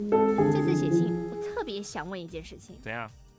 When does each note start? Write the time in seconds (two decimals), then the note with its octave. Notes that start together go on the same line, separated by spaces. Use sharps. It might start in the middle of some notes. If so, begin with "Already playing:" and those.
Already playing: G#3
0.12 C4 A4
0.38 D3 G#4
0.64 F3
0.91 F3